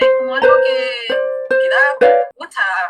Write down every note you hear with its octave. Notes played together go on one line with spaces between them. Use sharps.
C5
B4 C5 A#5
C5 D5
C5
B4 C#5 D5 F5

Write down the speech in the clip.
hay como algo que, que da mucha,